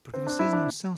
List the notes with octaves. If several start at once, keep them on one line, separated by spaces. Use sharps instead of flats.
C4
D4
E4
D4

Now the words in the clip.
porque vocês não são